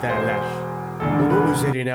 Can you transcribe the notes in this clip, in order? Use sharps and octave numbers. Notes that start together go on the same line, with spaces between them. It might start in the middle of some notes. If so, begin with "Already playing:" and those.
Already playing: E1 E2
C5
E1 E2 D3 A4
B4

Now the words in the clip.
derler. Bunun üzerine